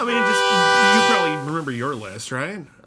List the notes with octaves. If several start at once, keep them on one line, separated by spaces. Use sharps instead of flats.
G4 B4